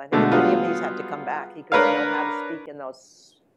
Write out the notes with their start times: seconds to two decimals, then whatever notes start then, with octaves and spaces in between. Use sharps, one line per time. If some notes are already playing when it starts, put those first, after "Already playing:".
0.12 B2 D3 G#3 A3
0.32 F#3 G3 B3 F4 G#4
1.72 D4 A#4 B4 C#5 F5